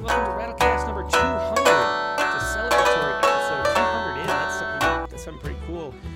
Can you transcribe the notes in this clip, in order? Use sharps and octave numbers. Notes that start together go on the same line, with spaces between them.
C#3 F#3 B3
F#3 B3 D4
F#3 B3 D4 E5
C#5
F#3 A3 D4 B4 D5
F#3 A3 D4
B2 A3 C#4 D5
C#5
B4 D5
B2 A3 C#4 A4 C#5
D5
F#3 A3 D4 A4 C#5
F#3 A3 D4
E3 G3 C#4 D4 F#4